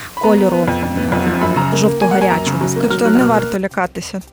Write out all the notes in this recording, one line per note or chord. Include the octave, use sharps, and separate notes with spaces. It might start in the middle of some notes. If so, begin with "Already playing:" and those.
B5
B3 A#5
B3
B3
F2
F2
B3
F2
F3
F#2 B5
C#3 A#5
A#3
A#3
A#3 G#5
F#5
A#3
G#5
F#2 A#5
C#3
F#3
A#3
F#3 F6
F#3 F#6
B2 F6
A#3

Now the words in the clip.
кольору е, жовто-гарячого, скажімо Тобто так. не варто лякатися.